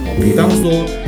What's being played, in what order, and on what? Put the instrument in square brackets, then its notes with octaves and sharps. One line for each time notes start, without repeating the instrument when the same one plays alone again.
[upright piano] G#2 F#3 A3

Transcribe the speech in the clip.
比方说，